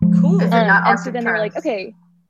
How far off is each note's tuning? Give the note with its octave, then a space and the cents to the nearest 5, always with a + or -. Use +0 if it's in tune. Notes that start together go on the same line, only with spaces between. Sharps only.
F3 +0 G#3 +0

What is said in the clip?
Cool. Um, and so Arctic then they were like, okay,